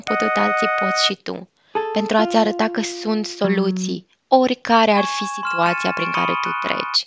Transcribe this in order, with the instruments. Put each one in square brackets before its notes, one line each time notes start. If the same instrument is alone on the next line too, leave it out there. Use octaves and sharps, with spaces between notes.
[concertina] D#5 F#5
[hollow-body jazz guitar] G#4 A4
F4
F#3
[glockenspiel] G#5 C#6 G#6 E7
C6 F6 E7
A6 C#7 D#7 E7
C#6 D7 E7
B5 C#6 D#6 C#7 D#7 G7
F#6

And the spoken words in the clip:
putut alții, poți și tu, pentru a-ți arăta că sunt soluții, oricare ar fi situația prin care tu treci,